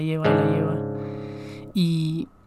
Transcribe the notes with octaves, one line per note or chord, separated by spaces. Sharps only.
G#2 C#3 G#3 D4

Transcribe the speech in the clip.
lleva, ahí la lleva. Y